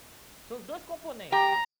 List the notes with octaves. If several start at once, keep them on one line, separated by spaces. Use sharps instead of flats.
G4 G5 A#5